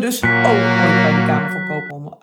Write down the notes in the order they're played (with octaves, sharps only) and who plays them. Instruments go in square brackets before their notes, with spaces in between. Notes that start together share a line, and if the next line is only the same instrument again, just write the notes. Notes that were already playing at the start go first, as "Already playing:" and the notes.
[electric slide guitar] A#2 [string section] F#3 [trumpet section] A#3 F#4 [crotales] F#6 B6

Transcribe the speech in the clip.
dus ook ooit bij die Kamer van Koophandel